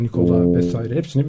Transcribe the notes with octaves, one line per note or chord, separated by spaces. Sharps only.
F2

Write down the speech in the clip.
Nikola vesaire hepsini